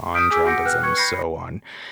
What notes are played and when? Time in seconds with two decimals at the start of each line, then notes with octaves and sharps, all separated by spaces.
0.14 D#6 F6 G6 B6 D7
0.31 G#4 G#5 D6 E6 B6
0.45 F#4 F#5 G6 A#6 C#7
0.65 B4 G5 F6 F#6
0.83 C#6 G#6 C#7
0.96 B5 G6 A#6 C7 C#7